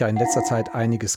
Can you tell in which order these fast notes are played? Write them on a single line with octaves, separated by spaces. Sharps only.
F#5 F5 E4 F4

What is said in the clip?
ja in letzter Zeit einiges